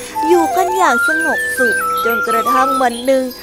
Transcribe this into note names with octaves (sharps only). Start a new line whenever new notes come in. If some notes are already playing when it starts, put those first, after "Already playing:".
A5
G5
F5
A5
F6
G6
A6
G6
E6
F6
E6
D6
E6